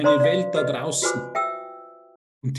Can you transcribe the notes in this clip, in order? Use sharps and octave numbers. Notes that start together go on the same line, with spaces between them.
C#4 C5 D5 A#5 C6 D#6
D5 F5
F#4 B4 D#5
F4 F#4 B4 C5 G#5 D6
E5 G5 D#6 E6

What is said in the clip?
eine Welt da draußen und